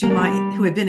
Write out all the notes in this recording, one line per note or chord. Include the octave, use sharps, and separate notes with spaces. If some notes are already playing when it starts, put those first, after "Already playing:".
A#3
D4
G3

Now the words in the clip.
you mind, who had been